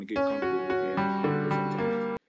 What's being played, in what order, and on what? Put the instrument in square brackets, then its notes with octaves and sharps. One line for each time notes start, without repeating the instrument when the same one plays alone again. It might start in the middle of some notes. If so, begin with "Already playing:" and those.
[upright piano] C#4
F#4
F#4
G3
D3
G3
A#3